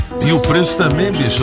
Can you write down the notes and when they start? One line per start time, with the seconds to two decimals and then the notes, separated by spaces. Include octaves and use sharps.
0.11 B3
0.28 B3
0.46 E4
0.63 E4
0.80 B2
0.97 G#3
1.15 B2